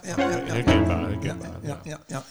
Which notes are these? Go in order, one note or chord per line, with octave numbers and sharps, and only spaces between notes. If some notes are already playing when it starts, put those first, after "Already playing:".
C#4 F4 C5 C#5 F#5
F2 A2 C#4 D#4 E4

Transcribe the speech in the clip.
ja, Oh, ja, ja, herkenbaar, ja. herkenbaar, Ja, ja, ja.